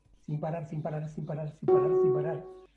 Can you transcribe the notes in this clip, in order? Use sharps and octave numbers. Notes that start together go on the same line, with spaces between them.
F#4